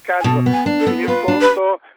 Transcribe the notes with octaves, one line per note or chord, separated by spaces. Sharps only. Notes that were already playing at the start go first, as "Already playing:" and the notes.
G#5
B2 A5
B3
G#5
D4
A4
B3
A4
F4 B4
D4
B4